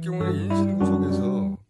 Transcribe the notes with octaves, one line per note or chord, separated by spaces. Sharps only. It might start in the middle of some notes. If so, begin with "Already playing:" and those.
Already playing: E3
G2 F#4 A4
G3 E4
F#2 D4 F#4
G3